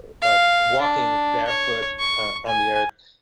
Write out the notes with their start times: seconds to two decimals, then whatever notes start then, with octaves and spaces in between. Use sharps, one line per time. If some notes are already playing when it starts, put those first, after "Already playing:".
0.22 F5
0.82 D4
1.47 C#5
1.99 C#6
2.46 G#5